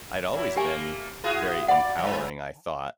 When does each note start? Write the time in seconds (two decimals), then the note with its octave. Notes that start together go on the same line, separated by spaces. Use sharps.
0.33 F#3 E4
0.56 A3 A#3 G4 G#5
1.24 E4 F#4 G#4
1.68 D5 F#5 B5
1.98 G2 F3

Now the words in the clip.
I'd always been very empowering, I thought.